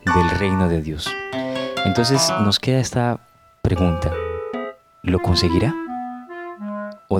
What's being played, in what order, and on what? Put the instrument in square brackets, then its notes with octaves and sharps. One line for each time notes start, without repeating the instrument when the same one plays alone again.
[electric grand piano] A5 A#5 C#6 D6 F#6 A6
[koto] G4
C3
C#5
F5
D#4
E3
F#3
[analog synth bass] E2 [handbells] C5 G#5 D6
[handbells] G#4 A4 B4
[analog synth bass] B3 [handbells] G#4 C5 E5
[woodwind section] F4
E4
B3
F4
G#3